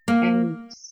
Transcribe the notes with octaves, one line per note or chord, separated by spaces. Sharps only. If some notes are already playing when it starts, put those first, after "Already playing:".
A#3